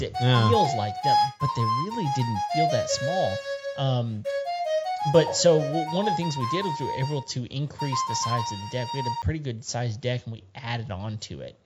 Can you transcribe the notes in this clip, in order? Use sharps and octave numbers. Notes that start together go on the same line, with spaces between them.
F#5
C6
G#5
F5
F#5
F#5
G#5
C6
A#5
C6
A#5
G#5
A#5
G#5
F5
D#5
C#5
C#5
F5
D#5
F#5
G#5
A#5
C#5
C#5
D#5
F#5
A#5
G#5
A#5
C6
A#5
A#5
A#5
A#5
C6
A#5
C6
A#5